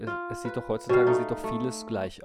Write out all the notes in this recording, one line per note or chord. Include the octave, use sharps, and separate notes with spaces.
F4
B4
B2 G3 F5
A3 D#4
A3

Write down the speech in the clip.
es, es sieht doch heutzutage sieht doch vieles gleich